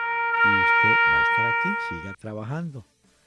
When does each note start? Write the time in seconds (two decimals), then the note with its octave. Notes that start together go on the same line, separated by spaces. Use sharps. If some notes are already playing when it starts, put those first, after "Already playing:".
Already playing: A#4
0.32 A#4